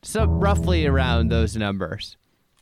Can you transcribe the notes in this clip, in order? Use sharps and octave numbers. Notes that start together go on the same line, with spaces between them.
D#1 E2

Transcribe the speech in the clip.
So roughly around those numbers.